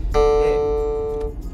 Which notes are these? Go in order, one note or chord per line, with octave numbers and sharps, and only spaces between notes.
D3